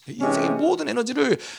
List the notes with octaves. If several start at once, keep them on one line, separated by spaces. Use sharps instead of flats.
C3 E3 G#3 C#4